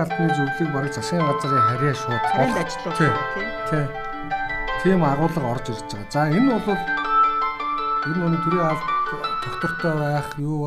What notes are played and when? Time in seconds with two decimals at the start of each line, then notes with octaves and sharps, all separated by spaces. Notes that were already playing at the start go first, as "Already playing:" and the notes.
0.10 A3 G5
0.28 A3 G5
0.46 A3 G5
0.65 A3
0.83 D4
1.02 A4
1.19 A3 C6
1.38 A3
1.44 E6
1.57 A3
1.68 F#6
1.75 A3
1.93 A4 E6
2.11 A3 A5
2.24 F#5
2.30 A4 G5
2.47 D4 C5
2.66 D4 B4
2.84 A3
2.90 A4
3.02 G4
3.15 C5
3.21 A3
3.39 D4 E5
3.57 A3
3.76 A3
3.94 G4
4.13 D4
4.30 D4 G5
4.48 A3 B5
4.67 G4 C5
4.85 A3
5.04 D4
5.22 D4
5.40 A3
5.58 A4
5.77 D4
5.95 D4
6.14 D4
6.31 D4 E5
6.50 A4 F#5
6.68 D4 G5
6.87 D4 G5
6.97 D6
7.04 A4 E6
7.23 D4 D6
7.41 D4 C6
7.59 D4 D6
7.78 A4 E6
7.96 D4
8.02 F#6
8.14 D4
8.27 E6
8.33 D4
8.51 F#4 D6
8.69 B3 C6
8.81 C6
8.87 F#4 D6
9.06 A4 F#6
9.24 B3 E6
9.42 F#4 E6
9.52 E6
9.60 B3 F#6
9.79 B3 F#6
9.97 A4
10.15 A4